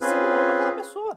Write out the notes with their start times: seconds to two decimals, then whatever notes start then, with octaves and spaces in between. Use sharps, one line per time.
0.01 C4 C#4 F4 G#4 B4